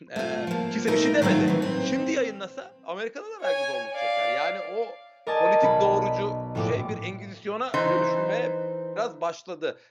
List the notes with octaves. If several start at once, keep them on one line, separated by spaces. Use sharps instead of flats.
A3 F4
F3 A#3
A#2 A3 D#4 A#4
D#3 F#3 A3 C4 F4
A#2 E3
C4
C#5 G#5
D5 F5
A#4 D5 D#5 G#5 A5
B1 B5
A#1 A2 D6
E3 D#4 C5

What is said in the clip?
Ee, kimse bir şey demedi. Şimdi yayınlasa Amerika'da da belki zorluk çeker. Yani o politik doğrucu şey bir engizisyona dönüşmeye biraz başladı.